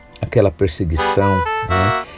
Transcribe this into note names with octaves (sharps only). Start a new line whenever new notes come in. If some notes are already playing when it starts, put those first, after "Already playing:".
G3 B3 G#4
B4
A4
A#3 F#4 E5